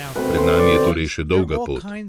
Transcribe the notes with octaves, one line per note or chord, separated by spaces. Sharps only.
B2 A3 C4 B4
C5
D5